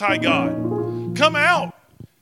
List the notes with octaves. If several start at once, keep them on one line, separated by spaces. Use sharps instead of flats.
A#2 D#4
D#4
C#4
F3
D#4
A#2
F4
G#4
A#2 F4
F3
F3
F3 G#5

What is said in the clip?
High God? Come out.